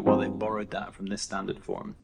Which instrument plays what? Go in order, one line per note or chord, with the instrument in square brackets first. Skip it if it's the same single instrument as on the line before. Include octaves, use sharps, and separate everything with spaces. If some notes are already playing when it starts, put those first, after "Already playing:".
[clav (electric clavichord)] G2 F3 G#3 B3 C4 D#4